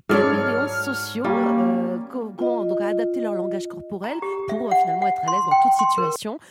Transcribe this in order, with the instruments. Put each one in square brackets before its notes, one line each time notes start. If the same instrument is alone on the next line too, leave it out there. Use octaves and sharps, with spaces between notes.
[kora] G#2 A4 D5 [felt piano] F#3 C#5 [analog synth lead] F6
[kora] G3 C#4 [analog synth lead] A#3
[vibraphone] F4 D#5
[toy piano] A#5
G4
E5
F#5
F#5
C6
G5
C6
A#4